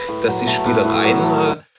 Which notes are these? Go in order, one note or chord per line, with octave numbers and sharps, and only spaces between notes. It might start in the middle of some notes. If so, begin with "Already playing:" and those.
Already playing: B4
A2
F#3
A3
A2 B4
A2
F#3
A3